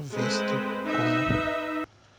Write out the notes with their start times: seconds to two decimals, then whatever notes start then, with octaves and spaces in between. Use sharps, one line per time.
0.13 G#3 A3 C4 B4
0.86 D#4 B4 E5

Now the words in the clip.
visto como